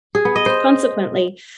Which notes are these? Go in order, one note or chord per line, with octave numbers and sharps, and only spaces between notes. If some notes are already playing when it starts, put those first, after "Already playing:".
G#4
B3
D#5
C5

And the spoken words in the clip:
Consequently,